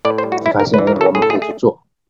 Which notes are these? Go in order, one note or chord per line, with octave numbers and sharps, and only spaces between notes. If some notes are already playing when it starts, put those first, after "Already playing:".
A2 D5
C5
G3
F#4
E3 E4
D2 A#4
B4
E3
A#4
C#3 A4
A2 G#4
A4
G#4
A3
G#4